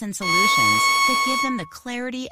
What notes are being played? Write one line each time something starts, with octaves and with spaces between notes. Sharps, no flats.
C#6